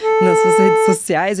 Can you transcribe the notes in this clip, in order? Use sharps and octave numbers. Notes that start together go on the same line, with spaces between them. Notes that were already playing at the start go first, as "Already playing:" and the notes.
A4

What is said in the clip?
nas suas redes sociais.